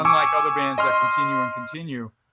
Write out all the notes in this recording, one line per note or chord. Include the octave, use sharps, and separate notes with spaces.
G#5 C#6 D6 E6
D#5 C6 F6